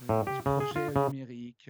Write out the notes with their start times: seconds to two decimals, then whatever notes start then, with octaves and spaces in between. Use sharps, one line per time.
0.09 A2
0.27 G4
0.46 C#3
0.60 G#4
0.76 F4
0.96 C#3